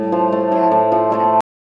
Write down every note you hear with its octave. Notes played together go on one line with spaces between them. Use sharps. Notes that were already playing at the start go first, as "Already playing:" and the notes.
Already playing: A2
F3
A3
A2
A2
F3
A3